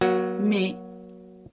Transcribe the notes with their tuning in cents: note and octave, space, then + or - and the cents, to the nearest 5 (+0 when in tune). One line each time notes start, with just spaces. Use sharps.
F#3 +0 A#3 +35 F#4 +0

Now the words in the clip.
Mais